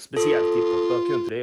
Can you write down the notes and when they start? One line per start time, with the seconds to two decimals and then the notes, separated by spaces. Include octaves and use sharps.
0.16 F4 A4